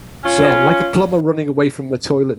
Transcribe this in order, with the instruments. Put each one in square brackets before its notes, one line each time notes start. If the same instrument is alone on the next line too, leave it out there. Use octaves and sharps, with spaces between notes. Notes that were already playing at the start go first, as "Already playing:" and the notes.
[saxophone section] C#4 F4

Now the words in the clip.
so, yeah, like a plumber running away from the toilet.